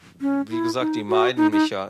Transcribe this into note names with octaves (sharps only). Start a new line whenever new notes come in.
C#4
E4
D#4
F#4
D#4
D#4